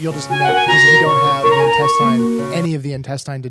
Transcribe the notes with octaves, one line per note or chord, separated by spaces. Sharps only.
C#3
F#4 G#5
F#5
A#4
G#5
F#4 A#5
A#4
C#3 C#6
C#3
A#4 C#6
A#5
G#5
A#4 A#5
A#4 C#6
A#3
F#4
C#3